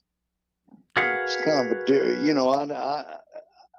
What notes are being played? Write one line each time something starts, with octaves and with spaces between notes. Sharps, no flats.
F#4 G#4 A#4 B4 F5 F#5